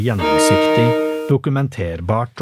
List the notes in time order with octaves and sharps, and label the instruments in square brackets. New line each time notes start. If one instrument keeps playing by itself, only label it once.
[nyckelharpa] D#4 A#4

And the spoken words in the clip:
gjennomsiktig, dokumenterbart